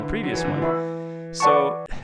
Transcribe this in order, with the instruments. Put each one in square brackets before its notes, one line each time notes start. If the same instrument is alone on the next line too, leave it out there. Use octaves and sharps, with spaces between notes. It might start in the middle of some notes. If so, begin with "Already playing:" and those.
Already playing: [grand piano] D3 [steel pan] E4 B4 E5 B5
[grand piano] F#3
E3
D3
E3
[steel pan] E4 B4 E5 B5
B4 D5 F#5 A5 C#6